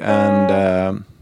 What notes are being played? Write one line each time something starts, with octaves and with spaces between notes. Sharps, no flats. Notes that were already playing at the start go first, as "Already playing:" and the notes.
C#4